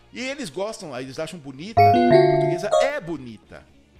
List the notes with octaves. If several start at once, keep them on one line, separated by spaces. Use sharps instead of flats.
G#2 G#4 F5 C#7
B3 F4
D3 F4 F#4 E5
C#5 D#5 F5